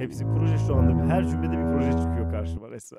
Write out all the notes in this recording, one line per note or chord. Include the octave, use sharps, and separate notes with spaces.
A1
E2
E2